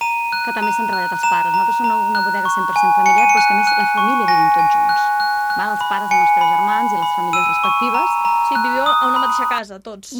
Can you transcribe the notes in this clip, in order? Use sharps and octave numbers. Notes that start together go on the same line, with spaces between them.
A#5 D#7
F#6
A#5
F#6
A#5 E7
A#5
A#5
F#6
C#6
G#5
G#5 C#7
D#7
C#7
F#6
F#6
C#6
G#5 A#6
G#5
F#6
F#6
F#6
B5
G#5 C#7
B5
B5
B5
E6 D#7
C#6
A#5
A#5
F#6
D#6
B5